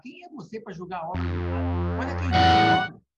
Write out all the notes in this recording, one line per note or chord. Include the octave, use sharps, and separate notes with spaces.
F2
E2 A2 F#5